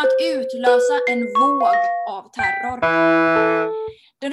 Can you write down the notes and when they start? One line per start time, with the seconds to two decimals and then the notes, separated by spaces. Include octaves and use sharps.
0.04 C5
0.67 B4
1.07 C7
1.35 C#6
1.61 F5
1.73 A#6
2.39 G5 B6
2.82 E3 E4
3.36 A4